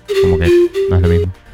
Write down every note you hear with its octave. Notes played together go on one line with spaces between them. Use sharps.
G#4
G4
F4
G4
G#4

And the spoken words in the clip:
como que no es lo mismo.